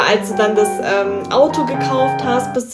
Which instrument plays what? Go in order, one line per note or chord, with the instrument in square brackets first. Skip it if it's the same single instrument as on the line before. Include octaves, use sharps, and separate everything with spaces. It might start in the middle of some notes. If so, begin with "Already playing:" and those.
Already playing: [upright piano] B4 C#5
[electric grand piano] G3
[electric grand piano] F#4 [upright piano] G5
[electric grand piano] F#4 [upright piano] G5
[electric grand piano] B3
F#2
E3
[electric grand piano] E3 [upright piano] A#5
[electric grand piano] C#3 [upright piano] G5
[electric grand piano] C#3 [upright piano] G5
[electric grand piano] G2 [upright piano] G5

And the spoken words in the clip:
als du dann das ähm, Auto gekauft hast, bist